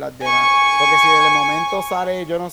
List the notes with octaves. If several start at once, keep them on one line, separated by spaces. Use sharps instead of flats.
G#5 C#6